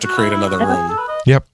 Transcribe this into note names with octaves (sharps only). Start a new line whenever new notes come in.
F#4
E4
E4
F#4
G#4
A4
B4
D#5